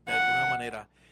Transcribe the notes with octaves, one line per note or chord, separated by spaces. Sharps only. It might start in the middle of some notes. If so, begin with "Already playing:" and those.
F#5